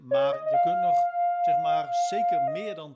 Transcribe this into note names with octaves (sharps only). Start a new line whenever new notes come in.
C#5
D#5
D#5
F5
D#5